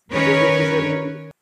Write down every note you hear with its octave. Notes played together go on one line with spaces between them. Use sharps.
D#3 C#4 A#4 B4 C#5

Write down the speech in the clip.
E quando eu fizer o,